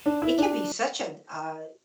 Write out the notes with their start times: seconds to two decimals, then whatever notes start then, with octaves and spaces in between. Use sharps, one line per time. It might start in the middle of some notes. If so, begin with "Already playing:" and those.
0.06 D4
0.22 E4
0.38 D4